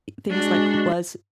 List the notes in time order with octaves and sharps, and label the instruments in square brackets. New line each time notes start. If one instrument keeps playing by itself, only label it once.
[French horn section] G#3 [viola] D4 F#4